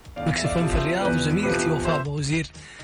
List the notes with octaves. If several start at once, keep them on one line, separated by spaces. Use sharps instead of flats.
E2 D5 F5
E5
D5 F5
C3 F3
C5 E5
E2 B4 D5
C3 F3 G4 B4
C5 E5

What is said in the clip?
Mix FM في الرياض وزميلتي وفاء بوزير